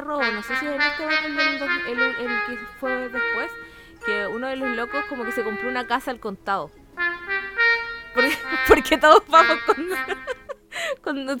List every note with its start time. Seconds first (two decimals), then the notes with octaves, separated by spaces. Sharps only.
0.20 A#3
0.49 C4
0.79 D4
1.08 D#4
1.38 D#4
1.67 F4
1.97 A#4
2.26 G#4
2.85 G4
3.15 A#4
4.04 A#4
4.63 G#4
4.92 G#4
5.21 G4
6.99 F4
7.28 G4
7.57 A#4
8.17 A#4
8.46 C4
9.35 A#3
9.93 C4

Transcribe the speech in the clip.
robo, no sé si es en este o en el del dos- el, el que fue después, que uno de los locos como que se compró una casa al contado. Porque, porque todos vamos con, con